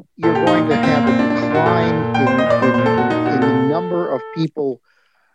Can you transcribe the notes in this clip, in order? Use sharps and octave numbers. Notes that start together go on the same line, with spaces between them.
A#2 A4
A#2 G4
D#4
A#2
A#2 A#3
A#2 C4
A#3
A#2 C4
A#2 D4
D4
A#2
D4
A#2 F#4
A#2 A4
A#2
A#2
A#2 G5
A#2 C5
D#5
A#2 D5
A#2 C5
A#2 C5
A4
A#2 F#4
A#2 D#4
A#2 F#4
A#2 A4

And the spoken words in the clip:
you're going to have a decline in in in the number of people